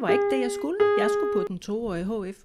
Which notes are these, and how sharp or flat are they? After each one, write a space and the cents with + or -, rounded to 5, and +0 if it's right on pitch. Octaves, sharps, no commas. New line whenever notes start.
G#4 -45
G#4 -15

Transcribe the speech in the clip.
var ikke det, jeg skulle. Jeg skulle på den toårige HF.